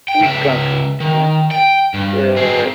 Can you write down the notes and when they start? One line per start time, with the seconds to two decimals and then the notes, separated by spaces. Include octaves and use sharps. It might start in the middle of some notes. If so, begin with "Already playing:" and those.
0.08 G5
0.20 C#2 E5
1.00 D#3
1.51 G5
1.94 G2
2.36 C4 G#4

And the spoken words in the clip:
Wisconsin. Né? É,